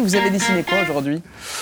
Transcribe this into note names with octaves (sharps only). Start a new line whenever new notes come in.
A#3
A#3
F4